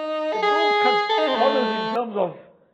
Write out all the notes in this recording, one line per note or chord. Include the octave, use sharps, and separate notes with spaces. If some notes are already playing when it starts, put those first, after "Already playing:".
Already playing: D#4
A4
G#4
A4
D#4
C4
A3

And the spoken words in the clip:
that don't cut corners in terms of